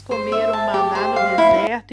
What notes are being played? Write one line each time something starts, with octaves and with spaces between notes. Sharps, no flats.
C5
E5
A5
G4
C5
F5
E4